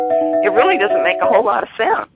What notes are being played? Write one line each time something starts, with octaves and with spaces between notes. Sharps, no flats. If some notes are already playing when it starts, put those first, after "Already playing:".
Already playing: D#4 B4 F#5
E5
D#4
E5
C#5 F#5
F#4 E5
C#5 E5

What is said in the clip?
it really doesn't make a whole lot of sense.